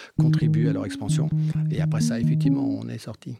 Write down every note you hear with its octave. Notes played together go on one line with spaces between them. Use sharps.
D#3
D#3
C#4
C#4
D#3
D#3
D#3
D#3
A#3
D#3
C#4